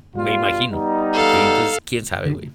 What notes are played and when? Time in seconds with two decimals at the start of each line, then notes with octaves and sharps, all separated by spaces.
0.16 B2 G3 F4
0.71 G3 B3 D#4
1.13 A4 F5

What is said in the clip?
Me imagino. Sí, entonces, quién sabe, güey.